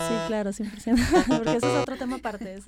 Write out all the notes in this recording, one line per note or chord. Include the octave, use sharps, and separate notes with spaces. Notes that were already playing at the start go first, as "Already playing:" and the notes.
Already playing: E3 E4
F#3 F#4
D#3 D#4
D#3 D#4
B2 B3